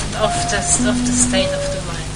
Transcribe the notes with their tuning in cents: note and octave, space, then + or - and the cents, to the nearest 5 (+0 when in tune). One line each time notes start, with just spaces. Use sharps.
F5 +5
B3 -5
C#5 +45